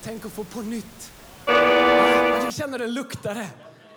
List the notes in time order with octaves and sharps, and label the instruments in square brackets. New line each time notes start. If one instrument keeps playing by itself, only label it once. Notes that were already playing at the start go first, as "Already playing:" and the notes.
[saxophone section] E2 A#2 B3 D5